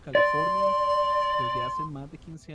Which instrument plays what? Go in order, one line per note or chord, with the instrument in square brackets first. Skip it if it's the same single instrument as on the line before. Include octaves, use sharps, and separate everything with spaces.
[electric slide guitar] D5 [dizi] C6